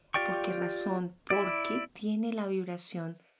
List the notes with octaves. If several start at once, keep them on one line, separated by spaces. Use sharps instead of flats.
F4 G4 D5 G5 C#6
E4 D5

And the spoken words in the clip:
¿Por qué razón? Porque tiene la vibración